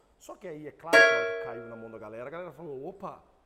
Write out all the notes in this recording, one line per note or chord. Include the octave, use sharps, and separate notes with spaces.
A#4 C#5 E5